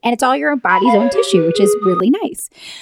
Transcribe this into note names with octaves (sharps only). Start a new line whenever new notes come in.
B5
F5
C#5
G4
B4
G#4
D#6